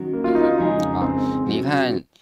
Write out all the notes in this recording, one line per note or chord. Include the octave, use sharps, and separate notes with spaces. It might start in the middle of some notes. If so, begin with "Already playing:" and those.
Already playing: D#3 F#3 C#4 F#4
A#3
F4
D#4
F4
F2 C#3 G#3 C#4 D#4 G#4
C4
C3 F#3 C#4 F#4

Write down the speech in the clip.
嗯哼，啊，你看，